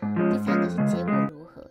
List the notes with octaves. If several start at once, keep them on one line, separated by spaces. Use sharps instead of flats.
G#2
F3 G#3 C#4
G#2
F3 G#3 C#4
F2
C#3 G#3
F2
C#3 G#3